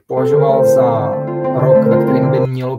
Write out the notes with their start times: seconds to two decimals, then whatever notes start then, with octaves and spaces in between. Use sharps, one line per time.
0.16 C4 A4
0.33 D3 A#4
0.49 A3
0.59 C5
0.64 F4
0.81 C4
0.96 D3
1.12 A3
1.27 F4
1.44 C4
1.59 D3
1.65 C5
1.75 A3
1.86 A#4
1.91 F4
2.07 C4
2.22 D3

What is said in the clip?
považoval za rok, ve kterém by mělo